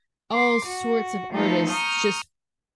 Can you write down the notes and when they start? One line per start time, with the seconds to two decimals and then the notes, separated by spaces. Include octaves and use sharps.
0.33 C6 D6
0.66 F#4
1.32 F3 A3 D#4 A4 B4
1.69 A#5 C#6 D#6 F6 G6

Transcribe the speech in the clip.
all sorts of artists just